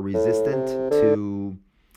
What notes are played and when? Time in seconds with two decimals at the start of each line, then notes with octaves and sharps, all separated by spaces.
0.14 A2
0.52 C3
0.91 D3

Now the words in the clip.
resistant to